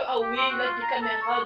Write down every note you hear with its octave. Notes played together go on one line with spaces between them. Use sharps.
G4
C4
F#4
F4
A#5
A4
C#6